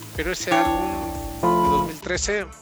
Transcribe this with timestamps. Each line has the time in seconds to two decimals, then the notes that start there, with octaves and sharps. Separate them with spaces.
0.51 D4 E4 C#5 G5
1.43 F3 A3 F4 B5